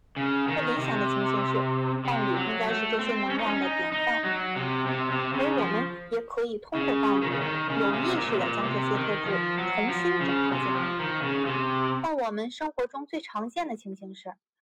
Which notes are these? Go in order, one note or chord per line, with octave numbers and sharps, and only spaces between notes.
C#3
D#3
C3
C3
F#3
A3
C4
C#4
D#4
C#4
D#4
D#4
F#3
C3
C3
C3
C#3
F3
C#3
D#3
C#3
D#3
C#3
C3
C3
A#2
C3
A#2
C3
D#3
F3
F#3
F3
C#3
C3
F3
D#3
C#3
C3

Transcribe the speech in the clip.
那理想的情形是，伴侣应该是这些能量的典范。而我们也可以通过伴侣有意识的将这些特质重新整合进来。但我们生活中最常见的情形是，